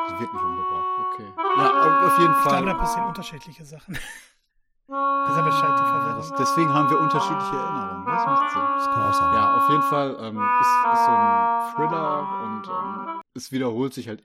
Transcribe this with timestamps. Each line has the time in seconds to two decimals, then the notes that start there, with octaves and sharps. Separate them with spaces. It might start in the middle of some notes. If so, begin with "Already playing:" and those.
Already playing: E4
0.35 F#4
1.38 E4
1.44 G4
1.49 F#4
1.60 G4
1.72 C#4
2.63 E4
2.77 A#3
2.93 A#3
4.91 C#4
6.28 C#4
7.14 A#3
7.19 G3
8.07 B3
8.10 A#3
8.26 C#4
8.40 D4
8.56 C#4
10.37 B3
10.83 A#3
11.74 A#3
11.89 G3
12.03 F#3
12.17 G3
12.66 F#3
12.81 G3
12.97 G3
13.06 E4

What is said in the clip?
Die wird nicht umgebracht. Okay. Ja, auf jeden ich Fall. Ich glaube, da passieren unterschiedliche Sachen. Deshalb erscheint die Verwirrung. Ja, das, deswegen haben wir unterschiedliche Erinnerungen. Das macht Sinn. Das kann auch sein. Ja, ja. auf jeden Fall ähm, ist, ist so ein Thriller und ähm, es wiederholt sich halt